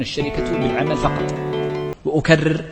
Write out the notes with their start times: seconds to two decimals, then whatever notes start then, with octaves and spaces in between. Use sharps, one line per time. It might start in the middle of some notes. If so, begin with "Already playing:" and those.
0.20 A3 F#5
0.37 B2
0.53 A3 A5
0.61 G5
0.69 A3 E5
0.78 D5
0.86 B3 B4
1.03 D3 C5
1.19 F#3 B5
1.36 D3
1.53 A3 C6
1.70 A3 C6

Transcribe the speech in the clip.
الشركة بالعمل فقط. وأكرر